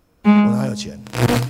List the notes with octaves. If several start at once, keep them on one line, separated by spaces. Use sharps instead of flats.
G#3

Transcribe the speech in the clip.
我哪有钱，